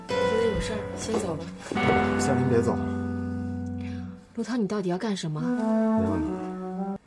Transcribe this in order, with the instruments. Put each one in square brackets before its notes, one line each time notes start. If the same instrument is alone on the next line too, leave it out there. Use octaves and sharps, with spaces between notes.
[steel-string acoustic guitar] F#2 B4 C5
[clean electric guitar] F#2 G#3 B3 G4 F#5
[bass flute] B3
A3
D#4
F#3
G3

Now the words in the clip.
我这边有事儿，先走了。夏琳，别走。陆涛，你到底要干什么？我要你。